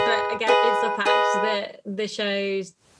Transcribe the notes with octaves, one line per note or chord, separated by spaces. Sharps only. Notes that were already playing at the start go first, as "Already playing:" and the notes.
Already playing: G#4 B4 D#5
G#4 B4 D#5
G#4 B4 D#5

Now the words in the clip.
But again, it's the fact that the shows